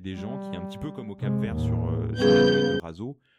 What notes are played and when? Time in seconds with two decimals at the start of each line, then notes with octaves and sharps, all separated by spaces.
0.15 G3
1.19 C3 G#3
1.50 D#2 A2
2.19 C#3 F3 G3 B3 C#4 G#4 G6